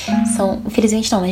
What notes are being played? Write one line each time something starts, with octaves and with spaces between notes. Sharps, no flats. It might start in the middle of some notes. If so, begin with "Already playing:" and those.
G#3 A#3